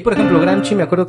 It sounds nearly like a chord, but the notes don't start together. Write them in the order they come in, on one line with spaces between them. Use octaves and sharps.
D4 C#3 C4